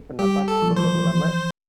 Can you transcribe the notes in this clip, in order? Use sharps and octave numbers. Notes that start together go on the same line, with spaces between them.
G3 G4
A4
F3
E3
F3 C5
F3
E3